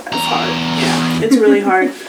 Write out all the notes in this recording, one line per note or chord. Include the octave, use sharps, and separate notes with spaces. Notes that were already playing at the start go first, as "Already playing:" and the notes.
E2 A#5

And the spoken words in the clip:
That's hard. Yeah. It's really hard.